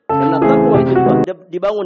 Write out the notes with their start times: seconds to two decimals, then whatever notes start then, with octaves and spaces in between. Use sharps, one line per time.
0.09 C#3 A4
0.41 E3 A3 C4 G#4
0.74 C3 G4
0.95 F#4
1.06 D#3 G#3 B3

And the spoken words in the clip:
Karena takwa itu dibangun